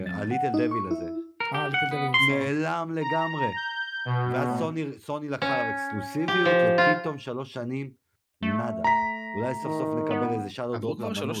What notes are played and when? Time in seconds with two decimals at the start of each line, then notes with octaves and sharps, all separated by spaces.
0.06 A6
0.31 F#5
0.54 D#4
0.71 C#6
0.91 E4
1.40 A#4
1.54 G4
1.74 F#5
1.91 B3
2.14 C6
2.30 C#3
3.01 A#5
3.56 G6
4.05 B2
5.42 C#4
6.28 G4
6.45 F3
6.78 F4
8.43 A3
8.84 A#5 B6
9.64 D#3
10.11 B3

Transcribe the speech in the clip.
ה Little Devil הזה. אה, Little Devil Inside. נעלם לגמרי. ואז נכון. סוני, סוני לקחה עליו אקסקלוסיביות, ופתאום שלוש שנים, נאדה. אולי סוף סוף נקבל איזה shadow עברו drop כבר שלוש.